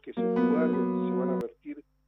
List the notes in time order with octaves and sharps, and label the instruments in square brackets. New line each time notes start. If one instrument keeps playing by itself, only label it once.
[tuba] F#3 [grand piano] A#3
[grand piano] B3
[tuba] F#3
[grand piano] B3